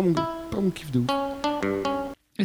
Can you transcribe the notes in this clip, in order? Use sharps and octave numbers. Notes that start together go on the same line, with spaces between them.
E4
C#4
D4
G2
C#4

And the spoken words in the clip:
mon pas mon kiff de ouf. Et